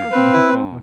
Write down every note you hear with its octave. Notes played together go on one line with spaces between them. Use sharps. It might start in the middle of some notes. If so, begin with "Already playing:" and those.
Already playing: F5
C4 B4
E4